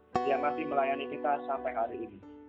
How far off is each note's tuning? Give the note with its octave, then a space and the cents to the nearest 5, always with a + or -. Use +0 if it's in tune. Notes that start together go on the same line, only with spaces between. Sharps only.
B3 +0 F#4 +0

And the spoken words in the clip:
dia masih melayani kita sampai hari ini.